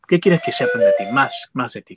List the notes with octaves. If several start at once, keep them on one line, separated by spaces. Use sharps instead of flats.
E5
F5
B4
D5
F5